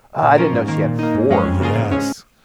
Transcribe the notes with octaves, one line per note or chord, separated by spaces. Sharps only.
A#2
F3 C#4 F4 A#4
G#2
D#3 A#3
A#2
A#3 D#4
G#2
F3 G#3 C#4
F2
C#3 A#3 F4 G#4
G#2
G#3 C#4 G#4